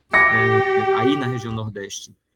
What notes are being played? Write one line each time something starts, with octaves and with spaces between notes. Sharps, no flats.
G4 D6 A#6 C#7